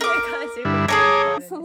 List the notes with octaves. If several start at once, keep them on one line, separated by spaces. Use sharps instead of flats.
A#4 D6
G2 D3 E4
G#4 A4 C#5 G#5 A#5 D6